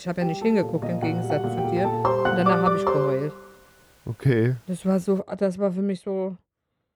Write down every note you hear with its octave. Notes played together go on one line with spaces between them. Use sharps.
G3 G4 G5
G3 A4 A5
A#2
A#2 D#5
A#2 F#4 F#5
G3
F#4 F#5
A#2
G4 G5
A#2
G5
A#2 A4 A5
G3 C5 C6
A#2 F#5 F#6
G3 D5 D6
G3 D5 D6
G3 C5 C6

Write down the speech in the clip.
Ich habe ja nicht hingeguckt, im Gegensatz zu dir. Und danach habe ich geheult. Okay. Das war so, das war für mich so